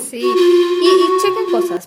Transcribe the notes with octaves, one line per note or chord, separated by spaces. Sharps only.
F#4
F4
F#4
F#4
F4